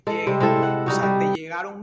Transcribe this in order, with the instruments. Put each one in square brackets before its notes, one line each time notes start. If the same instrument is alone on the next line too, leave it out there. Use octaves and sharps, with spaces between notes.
[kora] G#3 A4
C3 G3 C4
G#3 C4 E4 A4
F#5
G3 D#4 F#4
G3